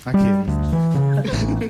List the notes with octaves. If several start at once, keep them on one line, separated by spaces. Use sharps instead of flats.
G3
D2
E3
C#3
A1